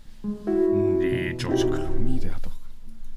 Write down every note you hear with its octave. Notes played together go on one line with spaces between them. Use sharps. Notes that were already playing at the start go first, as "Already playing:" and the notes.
G#3
E4 F#4
B2
C4 D#4 E4 F#4 G4
E2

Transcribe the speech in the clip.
Nee, George Clooney, der hat doch.